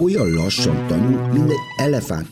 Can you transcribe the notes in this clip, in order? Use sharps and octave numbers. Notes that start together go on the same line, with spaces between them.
C7
B2
B5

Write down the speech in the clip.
olyan lassan tanul, mint egy elefánt,